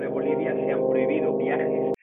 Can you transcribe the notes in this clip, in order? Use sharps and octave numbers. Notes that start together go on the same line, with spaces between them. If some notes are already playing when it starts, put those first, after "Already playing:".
Already playing: C#2 C3 D#3
A#4
C5